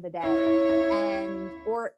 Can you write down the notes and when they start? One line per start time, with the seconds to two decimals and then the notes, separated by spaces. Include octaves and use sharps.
0.22 E4 C#5
0.46 E4
0.69 E4